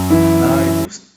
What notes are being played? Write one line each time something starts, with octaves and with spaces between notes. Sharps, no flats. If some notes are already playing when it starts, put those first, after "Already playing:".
Already playing: F#2 F#3
E3 E4
F#2